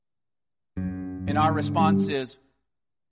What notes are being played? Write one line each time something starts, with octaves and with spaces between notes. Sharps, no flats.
F#2
G#2 D3
G3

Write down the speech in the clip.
And our response is,